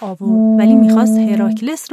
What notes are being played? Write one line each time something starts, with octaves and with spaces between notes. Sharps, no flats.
A3